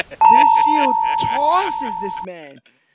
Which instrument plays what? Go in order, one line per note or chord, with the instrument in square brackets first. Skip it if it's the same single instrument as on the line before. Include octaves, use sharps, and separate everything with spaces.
[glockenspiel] A5 A#5